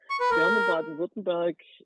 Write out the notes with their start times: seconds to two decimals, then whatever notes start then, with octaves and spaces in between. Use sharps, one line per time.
0.10 C#6
0.20 B4
0.31 A#4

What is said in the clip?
Wir haben in Baden-Württemberg